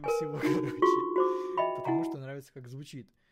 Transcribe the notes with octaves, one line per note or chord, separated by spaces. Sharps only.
A#4 B4 G#5
D4 D#4 F#4
F4 F#4 G#4 C6 C#6
F#4 C5 D6
D#5 E5 G5 B5
E4 F#5 G#5 A#5